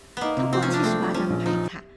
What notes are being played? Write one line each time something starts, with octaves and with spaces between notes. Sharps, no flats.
A#3 B3 D#4
C3
F3 C4
C#4
F3
D4
A3 C4
F3
F3 C#4
A#1
F3 D#4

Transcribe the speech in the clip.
透过七十八张牌卡，